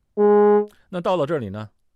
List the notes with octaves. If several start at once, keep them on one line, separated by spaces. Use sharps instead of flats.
G#3